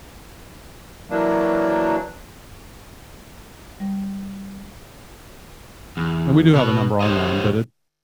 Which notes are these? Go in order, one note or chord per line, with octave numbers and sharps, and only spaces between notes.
E3 F#3 A#3 D4
G3
E2
B2 B4
G4 C5 C#5 D#5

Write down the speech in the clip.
and we do have a number online, but it